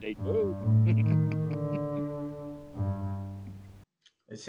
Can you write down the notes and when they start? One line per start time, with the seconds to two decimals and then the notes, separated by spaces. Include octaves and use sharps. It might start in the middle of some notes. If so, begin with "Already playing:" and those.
0.17 G2
0.60 A2
1.02 D#3
1.46 D3
2.74 G2